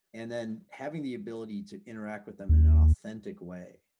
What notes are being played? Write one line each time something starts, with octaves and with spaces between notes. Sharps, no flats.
D#2